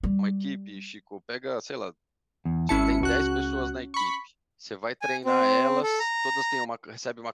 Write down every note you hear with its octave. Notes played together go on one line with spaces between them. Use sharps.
G3
E2
G#1 C#4 E4 A5 C#7
C#2 F#4 F#6
B5 C#6
G#5
C4
A4
A#5